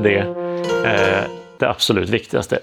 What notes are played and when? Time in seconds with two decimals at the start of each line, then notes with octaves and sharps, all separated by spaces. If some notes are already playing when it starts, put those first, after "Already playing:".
Already playing: F3
0.35 F3
0.64 B4
0.69 A#4
0.97 A#4
1.04 B4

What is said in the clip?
det eh, det absolut viktigaste.